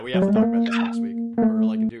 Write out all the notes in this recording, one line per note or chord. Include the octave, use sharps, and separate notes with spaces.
F#3
G3
G#3
A3
A#3
A#3
A3